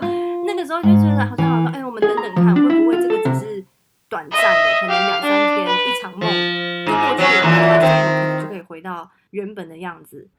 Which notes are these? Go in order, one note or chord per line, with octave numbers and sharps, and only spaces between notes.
F4
G#2
E3
G#4
A#5
F3
D4
E4
F4
A4
C3
D#5 E5
G4 F5
D4
B4
F3
G#2
F#3 B3 C#4
F#2 A#2 E3
D#3 C4